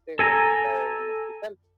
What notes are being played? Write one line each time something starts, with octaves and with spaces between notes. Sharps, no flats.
A4 G#5 A#5